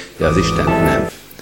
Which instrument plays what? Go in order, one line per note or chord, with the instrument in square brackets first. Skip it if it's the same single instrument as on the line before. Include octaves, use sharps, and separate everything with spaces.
[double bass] G#1 E2 [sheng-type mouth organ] D6 D#6
[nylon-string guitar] F2 A5 [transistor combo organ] E3 G3 [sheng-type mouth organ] A4 E5